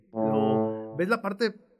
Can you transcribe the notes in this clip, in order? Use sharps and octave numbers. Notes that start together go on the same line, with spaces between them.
A2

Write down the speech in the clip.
lo ves la parte